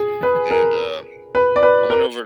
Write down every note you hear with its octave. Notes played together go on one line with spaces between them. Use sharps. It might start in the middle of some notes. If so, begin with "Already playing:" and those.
Already playing: G#4
B4
A#4
B4
D5
B4
A#4